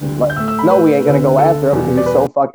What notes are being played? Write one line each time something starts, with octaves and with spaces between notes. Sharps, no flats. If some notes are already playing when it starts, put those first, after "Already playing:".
Already playing: D2 D3 G3 B3
G6
A2 A3 E6
E6
B5
B4
D2 D3 B3
A4
E2 B2 G3 B3
D5
B4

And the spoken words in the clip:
Like no, we ain't gonna go after him because he's so fuck.